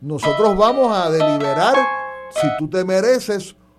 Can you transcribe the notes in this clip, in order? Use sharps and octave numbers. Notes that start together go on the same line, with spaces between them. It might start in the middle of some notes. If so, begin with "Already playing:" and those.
D#5 E5 B5
G4 D#5
D#5 E5 A5
E5 A5
C5 G#5 C#6
D#5 E5 F#5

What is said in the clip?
nosotros vamos a deliberar si tú te mereces